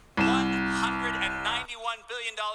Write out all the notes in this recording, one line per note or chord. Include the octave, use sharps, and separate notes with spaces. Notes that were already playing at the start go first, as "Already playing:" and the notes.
C2 E7